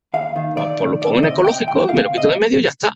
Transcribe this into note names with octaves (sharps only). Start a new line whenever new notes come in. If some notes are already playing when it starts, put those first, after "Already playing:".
D#2 F5
D#3
D#3 D5
D#3
D2 D5
C3 D#5
C3 G5
D2 G5
D2 F5
C3
D#5